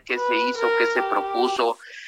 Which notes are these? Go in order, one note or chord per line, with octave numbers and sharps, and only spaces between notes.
B4
A#4
G4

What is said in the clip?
qué se hizo, qué se propuso,